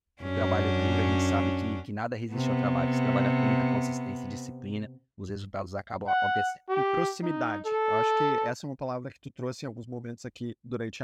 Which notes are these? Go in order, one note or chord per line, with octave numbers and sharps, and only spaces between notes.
F#2 C#4 D4
C3 B3
F#5
G4
D#4
A4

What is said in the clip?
do trabalho duro, a gente sabe que, que nada resiste ao trabalho. Se trabalhar com muita consistência e disciplina, os resultados acabam acontecendo. E proximidade. Eu acho que essa é uma palavra que tu trouxe em alguns momentos aqui durante